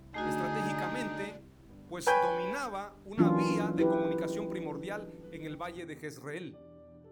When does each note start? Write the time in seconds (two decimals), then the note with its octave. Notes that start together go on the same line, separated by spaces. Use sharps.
0.14 D3 A3 D4 D#4 F#4 G#4
2.06 B4 C#5 G5 G#5 B5 G6
3.18 E3 F#3 A#3 C#4 D4 F4
3.78 E4 G4 B4